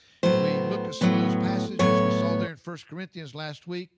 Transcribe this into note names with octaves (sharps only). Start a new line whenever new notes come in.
A2 F#3 B3 C5
A2 F#3 B3
A2 F#3 B3 C#5